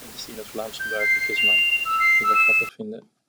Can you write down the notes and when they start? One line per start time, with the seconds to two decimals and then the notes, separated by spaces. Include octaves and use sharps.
0.80 G6
0.99 C7
1.37 F7
1.85 E6
2.00 C7
2.23 E6
2.35 E7